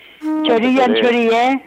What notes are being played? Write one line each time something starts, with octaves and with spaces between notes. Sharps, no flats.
D#4